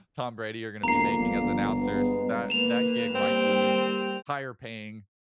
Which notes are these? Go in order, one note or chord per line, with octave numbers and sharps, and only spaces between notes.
E1 D3 F3 A#3 A#5 C7
G1
G#3 B3
A#3 B4 E7 F7
G3 A#3 C4